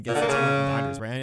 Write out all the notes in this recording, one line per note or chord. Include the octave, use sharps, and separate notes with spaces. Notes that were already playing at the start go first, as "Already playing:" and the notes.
A#2
D3
A#3
C#3